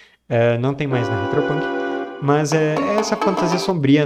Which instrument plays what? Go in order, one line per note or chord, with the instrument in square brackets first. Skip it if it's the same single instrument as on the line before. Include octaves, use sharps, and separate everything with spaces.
[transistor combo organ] C#4 F4 G4 [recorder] B4
[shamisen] G#3
C#4 C#5
G#3 A3
D#4 E4 A4
D4 E4 G4
G4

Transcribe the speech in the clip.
é, não tem mais na Retropunk. Mas é, é, essa fantasia sombria,